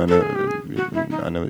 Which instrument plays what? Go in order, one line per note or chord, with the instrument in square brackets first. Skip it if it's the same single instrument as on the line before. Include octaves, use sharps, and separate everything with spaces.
[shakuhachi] A4
G#4
G4
G#4
F#4
E4
D#4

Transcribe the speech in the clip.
einer, in einer